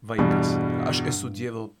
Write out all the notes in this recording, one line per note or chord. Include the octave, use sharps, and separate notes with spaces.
E2 G2 B2 G3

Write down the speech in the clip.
vaikas, aš esu Dievo